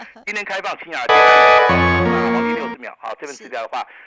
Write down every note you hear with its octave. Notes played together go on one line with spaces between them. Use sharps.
A4 B4 D5 D#5 F#5 G#5
F2 C#5
A#3